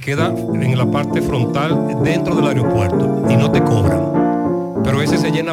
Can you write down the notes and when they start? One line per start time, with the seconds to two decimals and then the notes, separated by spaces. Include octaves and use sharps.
0.17 A#2 F3 A#3 C#4 E4
0.48 A2 E3 G3
0.79 A2 F3 A3 D4
1.09 C#3 F3 A3 D4 F4
1.40 E3 A#3 D4 F4
1.70 D3 F3 A3 C#4
2.00 D3 G3 C#4 E4
2.31 C#3 F3 A3 D4 F4
2.61 F3 C#4 F4
2.92 C#3 G3 A#3 E4
3.23 A2 E3 A3 C#4
3.53 D3 F3 A#3
3.84 D3 F3 A#3 C#4 E4
4.14 F3 A#3 D4 F4
4.44 F3 C#4 F4
4.75 A2 G3 C#4
5.06 E3 A3 D4 F4
5.36 E3